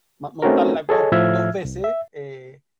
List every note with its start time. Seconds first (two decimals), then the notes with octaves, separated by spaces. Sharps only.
0.42 A3 C4 C#4 D#4 F#4 A#4
0.89 G#4 A4 C#5 D#5 G#5
1.12 A2 F3 E5 E6 F6 G#6
1.65 C2
1.84 E5